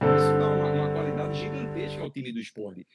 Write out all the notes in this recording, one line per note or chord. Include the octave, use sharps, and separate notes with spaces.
G2 D3 C4 A4